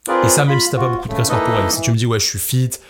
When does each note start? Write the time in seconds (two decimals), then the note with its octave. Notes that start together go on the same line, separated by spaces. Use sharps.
0.08 C4 F4 G#4 A#4 B4 D5
0.48 F4 B5
0.76 F4 F#4
1.08 C#3 A3
1.29 E3 A#3 D#4 A4 B4 D#5
1.73 E3